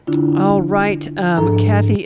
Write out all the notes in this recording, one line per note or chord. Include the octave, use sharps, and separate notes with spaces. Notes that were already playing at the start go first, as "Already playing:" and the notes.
D3 D4 E4 F4
G#2 F3 D4 A4 A#5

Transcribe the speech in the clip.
All right. Um, Kathy